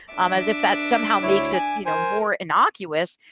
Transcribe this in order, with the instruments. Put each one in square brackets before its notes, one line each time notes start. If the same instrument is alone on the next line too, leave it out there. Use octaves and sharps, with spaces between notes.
[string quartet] D4 E5 D6
[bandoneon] D2 E4 C#5
G#5
[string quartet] A#4 [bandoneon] C5 G#5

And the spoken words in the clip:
um, as if that somehow makes it, you know, more innocuous.